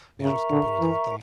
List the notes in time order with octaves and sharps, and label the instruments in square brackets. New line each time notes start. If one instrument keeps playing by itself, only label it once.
[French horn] C#3 [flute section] A#4 E5 A#5 C#6
[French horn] D3
E3